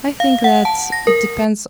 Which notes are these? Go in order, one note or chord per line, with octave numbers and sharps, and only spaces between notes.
F5
F#5
A5
A#6
A#4